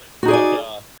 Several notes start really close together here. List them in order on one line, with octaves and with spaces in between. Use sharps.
F#4 D#4 G#4 D5 G#5